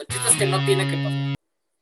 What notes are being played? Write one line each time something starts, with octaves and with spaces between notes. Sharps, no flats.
B2
D#3
C#3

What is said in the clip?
El chiste es que no tiene que pasar.